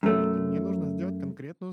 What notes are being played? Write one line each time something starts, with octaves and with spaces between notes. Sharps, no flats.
F#2 A3